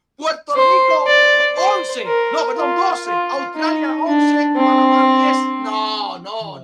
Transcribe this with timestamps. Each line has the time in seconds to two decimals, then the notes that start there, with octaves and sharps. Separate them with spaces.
0.56 C5
1.07 D5
1.56 C5
2.06 A#4
2.57 F4
3.06 F4
3.56 D#4
4.07 D4
4.57 C4